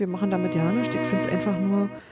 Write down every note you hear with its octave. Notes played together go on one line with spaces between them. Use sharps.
B2 D#4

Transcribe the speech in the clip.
Wir machen damit ja nichts. Ich find's einfach nur